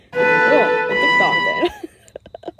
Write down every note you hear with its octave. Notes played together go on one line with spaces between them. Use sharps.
A4 B4
B5